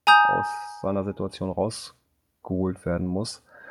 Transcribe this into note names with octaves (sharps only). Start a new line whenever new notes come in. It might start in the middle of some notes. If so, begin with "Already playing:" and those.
G#5 A#5 D#6 G6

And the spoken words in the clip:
aus seiner Situation rausgeholt werden muss,